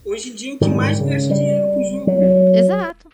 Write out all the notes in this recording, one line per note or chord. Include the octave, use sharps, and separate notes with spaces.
G#2 D#3 G3
C#3
G3
F#3